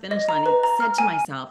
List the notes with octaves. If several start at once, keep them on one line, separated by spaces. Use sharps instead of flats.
D#5
A#5
B4
A#5
F6
G#5